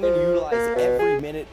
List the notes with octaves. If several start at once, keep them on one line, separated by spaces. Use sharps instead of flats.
F3
A#3
B2
G#4